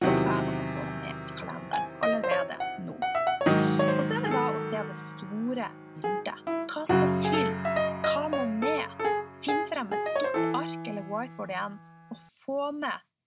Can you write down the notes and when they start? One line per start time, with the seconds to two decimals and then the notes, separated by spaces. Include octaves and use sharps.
0.01 E2 C3 D#3 F#3 F#5
1.73 G#5
2.03 D#5
2.24 C5
2.31 C#5
2.60 F#5
3.02 F#5
3.15 E5
3.27 F#5
3.41 C#5
3.46 G#2 D#3 F#3 D#5
3.79 C#5
3.88 C5
4.24 G#4
4.31 A4
6.04 G#4
6.47 E4
6.89 F#2 C#3 F#3 F#4
7.25 G#4
7.33 A4
7.65 E5
7.76 D#5
8.04 D#5
8.33 C#5
8.62 A4
8.99 A4
9.05 G#4
9.48 G#4
9.91 G#4
10.06 D#5
10.16 C#5
10.24 C5
10.34 E3 A4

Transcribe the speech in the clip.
Det krever at jeg får det med i kalenderen allerede nå. Og så er det da å se det store bildet. Hva skal til? Hva må med? Finn frem et stort ark eller whiteboard igjen og få med